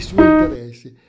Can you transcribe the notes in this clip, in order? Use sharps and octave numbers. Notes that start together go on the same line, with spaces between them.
D#4